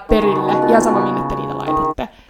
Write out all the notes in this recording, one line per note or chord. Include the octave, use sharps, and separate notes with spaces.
D#3
C#3
B2
B2
A#2
B2
C#3
D#3